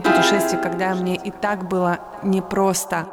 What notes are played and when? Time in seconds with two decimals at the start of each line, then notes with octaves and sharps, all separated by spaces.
0.04 C4 E4 F4 G4 G#4 E5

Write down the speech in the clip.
путешествий, когда мне и так было непросто.